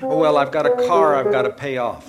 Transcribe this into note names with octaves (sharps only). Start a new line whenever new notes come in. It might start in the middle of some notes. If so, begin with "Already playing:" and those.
C4
B3
G3
G#3